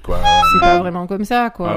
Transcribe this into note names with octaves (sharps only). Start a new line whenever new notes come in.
G#5
E6
F4